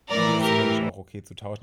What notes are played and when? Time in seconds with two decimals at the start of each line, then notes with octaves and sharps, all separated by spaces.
0.10 A2 E3 A#4 D5
0.41 G4 A#4